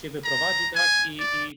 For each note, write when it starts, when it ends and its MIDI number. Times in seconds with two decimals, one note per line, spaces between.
0.24 0.70 82
0.75 1.07 80
1.19 1.44 74